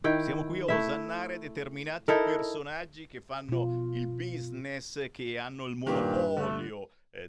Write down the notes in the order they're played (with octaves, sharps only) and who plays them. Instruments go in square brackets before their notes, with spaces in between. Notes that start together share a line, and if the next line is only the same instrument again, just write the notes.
[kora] D#3 E4 G5
A3 E4 E5
D#4 E4 A4 A#4
[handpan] B2 F4
[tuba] G2 [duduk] A#2 [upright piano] D#3 A#3 G4 [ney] B4
[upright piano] D3 [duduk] A3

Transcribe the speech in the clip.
Siamo qui a osannare determinati personaggi che fanno il business, che hanno il monopolio eh,